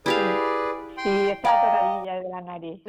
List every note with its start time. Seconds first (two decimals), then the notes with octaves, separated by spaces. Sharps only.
0.06 E4 G4 G#4 B4 D5 F5
0.97 G5 C6
1.45 D5 D#5 F5 G5 A#5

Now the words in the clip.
Sí, sí, está atoradilla de la nariz.